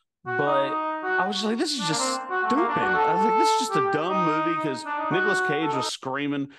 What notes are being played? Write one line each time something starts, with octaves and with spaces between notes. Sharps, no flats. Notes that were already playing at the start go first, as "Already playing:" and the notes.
F#4
D#4
D#4
F#4
D4
A#3
C4
F#4
A3
A#3
D4
F#4
A4
A4
G4
D#4
D4
D#4
F#4
A4
D#4